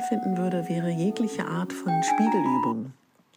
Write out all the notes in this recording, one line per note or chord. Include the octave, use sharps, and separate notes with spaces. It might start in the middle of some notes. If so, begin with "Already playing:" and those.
Already playing: F#5
A#3
G#4
C4
E4
C4
A4
C#4
F#4
C#4
G#4 G5
D4 G#5
F4 A#5
D4 B5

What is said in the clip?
finden würde, wäre jegliche Art von Spiegelübung.